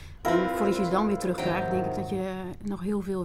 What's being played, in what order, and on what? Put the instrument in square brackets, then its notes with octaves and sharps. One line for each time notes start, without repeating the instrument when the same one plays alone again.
[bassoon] C2 [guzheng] C4 A#4 [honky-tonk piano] E4 F4 B4
[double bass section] G#1 D#3 [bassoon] C3 [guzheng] F#3 G5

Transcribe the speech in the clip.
En voordat je ze dan weer terugkrijgt, denk ik dat je eh, nog heel veel